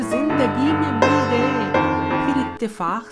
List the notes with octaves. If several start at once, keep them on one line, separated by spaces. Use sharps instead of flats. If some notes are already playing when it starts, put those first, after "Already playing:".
Already playing: A2
D#5
G2 D3
G2 D3
G2 D3 C5
G2 D3
F2 D#3 C5
F2 D#3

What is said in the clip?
زندگی میں مل گئے پھر اتفاق